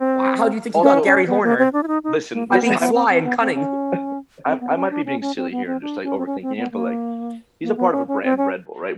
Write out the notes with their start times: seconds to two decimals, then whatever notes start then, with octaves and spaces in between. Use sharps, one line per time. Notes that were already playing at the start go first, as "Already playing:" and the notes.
Already playing: C4
0.82 C#4
1.06 C#4
1.27 B3
1.43 A#3
1.58 C4
1.73 D4
1.83 E4
1.88 D#4
2.04 D#4
2.33 A#3
2.49 B3
2.64 B3
2.80 B3
2.94 C4
3.09 C4
3.24 B3
3.40 C4
3.55 C#4
4.46 C4
4.60 B3
4.69 C4
4.76 C#4
4.91 D4
5.06 C#4
5.21 C#4
5.37 C4
5.52 B3
5.66 C4
5.82 D4
6.03 C#4
6.18 C4
6.26 C#4
6.42 C4
6.57 B3
6.72 A#3
7.63 A#3
7.77 B3
7.92 C#4
8.08 C#4
8.23 C4
8.38 C#4